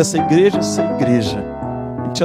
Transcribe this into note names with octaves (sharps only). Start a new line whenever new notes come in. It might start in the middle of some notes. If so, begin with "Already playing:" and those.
Already playing: G3
G#1 G5
G#2 E5
E5
B3
E5
C#2
B2
B2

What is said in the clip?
essa igreja ser igreja. E te